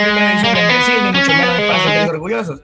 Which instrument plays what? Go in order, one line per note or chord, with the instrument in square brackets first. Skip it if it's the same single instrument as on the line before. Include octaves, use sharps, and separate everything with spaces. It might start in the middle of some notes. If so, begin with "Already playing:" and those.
Already playing: [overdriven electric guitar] G#3
A#3
G#3
B3
C#4
C#4
B3
G#3
F#3
G#3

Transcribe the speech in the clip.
primera división no es merecido, ni mucho menos es para sentirse orgullosos.